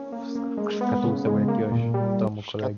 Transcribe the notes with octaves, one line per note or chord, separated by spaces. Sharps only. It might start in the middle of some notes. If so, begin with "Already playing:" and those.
Already playing: A#3 C#4
A#3
A#3
G#3
B3
C#3
G#3
A#3
A#2
G3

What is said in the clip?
w szkatułce u jakiegoś domu kolegi.